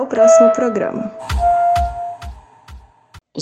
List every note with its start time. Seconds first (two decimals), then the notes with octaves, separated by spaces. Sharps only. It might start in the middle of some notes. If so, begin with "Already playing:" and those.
0.17 E5
1.40 F5